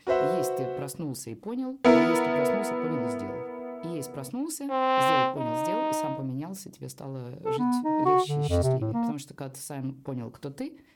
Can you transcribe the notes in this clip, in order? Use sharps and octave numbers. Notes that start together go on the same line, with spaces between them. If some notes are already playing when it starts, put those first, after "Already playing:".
F#4 B4 C5 E5 F#5
B3 E4 A#4
C4
D#4
A4
B3
D#4
F#4
D3
F2
C3
A2
A#3